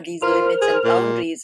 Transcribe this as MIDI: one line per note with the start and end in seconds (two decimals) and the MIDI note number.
0.22 0.47 65
0.22 0.98 70
0.22 0.98 72
0.22 0.98 89
0.62 0.75 68
0.84 1.19 46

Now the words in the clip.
these limits and boundaries?